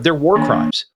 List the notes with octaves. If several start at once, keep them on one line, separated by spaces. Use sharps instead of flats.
D#3 A#3 D4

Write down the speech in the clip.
They're war crimes.